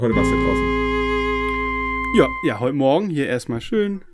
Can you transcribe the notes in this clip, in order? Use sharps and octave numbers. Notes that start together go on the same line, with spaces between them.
A1 C4 G#4 C6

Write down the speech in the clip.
Heute warst du ja draußen. ja, ja, heute Morgen hier erstmal schön.